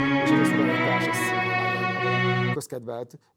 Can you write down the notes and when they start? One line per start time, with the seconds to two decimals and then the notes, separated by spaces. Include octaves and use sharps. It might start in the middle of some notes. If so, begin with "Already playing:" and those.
Already playing: C#3 C#4
0.25 B2 F#3 D#4
0.69 E4
1.12 A#2 F#3 F#4
1.98 B2 F#3 F#4